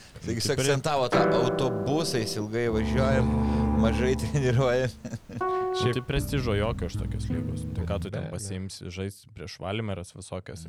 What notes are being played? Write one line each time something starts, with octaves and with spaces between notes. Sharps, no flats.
D#2 A#2 E3 F#3 G3
D2 B2
F#4
D1 G1 C2 D4
B1 G#2
D#2 A2 D#3 B3
E2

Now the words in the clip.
Taigi jis akcentavo tą autobusais, ilgai važiuojam, mažai treniruojam. Nu, Šiaip- tai prestižo jokio iš tokios lygos. Nu, tai ką tu Be- ten pasiimsi, žaisti prieš Valimeras visokias.